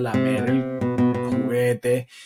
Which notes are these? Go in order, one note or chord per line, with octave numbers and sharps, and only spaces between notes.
C3
B2
C3
B2
B2
B2
C3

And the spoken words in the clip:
lamer el juguete,